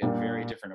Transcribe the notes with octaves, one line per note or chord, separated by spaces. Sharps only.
A#2 G3 A#3 D4